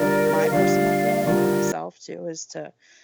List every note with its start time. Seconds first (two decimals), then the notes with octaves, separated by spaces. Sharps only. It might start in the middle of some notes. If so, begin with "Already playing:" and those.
Already playing: D3 G3 D4 F4 A#4 D5
0.51 D3 G3 D4 F4 D5 F5
1.25 D3 G3 D4 F4 A#4 D5